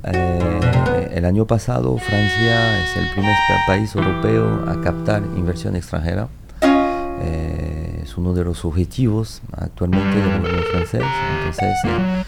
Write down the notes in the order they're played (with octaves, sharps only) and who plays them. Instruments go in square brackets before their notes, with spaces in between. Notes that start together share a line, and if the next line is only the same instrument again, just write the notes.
[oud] F#4
G#2
B2
C3
B3
[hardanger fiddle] F#4
G5 A#5
[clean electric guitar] E3 G4
[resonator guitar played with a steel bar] C#4 F4 D#5
[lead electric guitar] G2 G3
A4 A#4
G4 A#5
F#5
A#3 F4
F#3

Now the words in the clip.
Eh, el año pasado Francia es el primer país europeo a captar inversión extranjera. Eh, es uno de los objetivos actualmente del gobierno francés. Entonces eh,